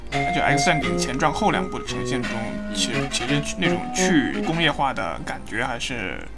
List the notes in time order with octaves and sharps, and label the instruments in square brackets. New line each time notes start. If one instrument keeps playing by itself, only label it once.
[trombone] C#3 [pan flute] F5
[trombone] C#3
[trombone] F3 [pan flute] G#4
[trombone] F#3
[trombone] B2 [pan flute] F#4
[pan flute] G#3
[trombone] C#3 [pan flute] A3
[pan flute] B3
A3
B3
[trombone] D3 [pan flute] A3
[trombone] F3 [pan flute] B3
[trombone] F#3
[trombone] G#3 [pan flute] C#4
[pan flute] B3
A3
B3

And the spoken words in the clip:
就 X 战警前传后两部的呈现中，其实其实那种去工业化的感觉还是